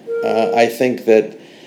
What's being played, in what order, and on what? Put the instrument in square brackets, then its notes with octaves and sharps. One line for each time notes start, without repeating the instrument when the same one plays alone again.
[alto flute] A#4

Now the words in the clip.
uh, I think that